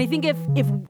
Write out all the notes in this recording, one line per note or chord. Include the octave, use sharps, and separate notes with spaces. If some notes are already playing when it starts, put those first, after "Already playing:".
Already playing: E3
C#3